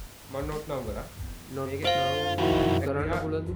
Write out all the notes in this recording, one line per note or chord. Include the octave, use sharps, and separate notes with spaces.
F4 C5 F5
B1 F2 D#3 E4 F#4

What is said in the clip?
මන් නොට් නව කර. නොක නව කරන්න පුලද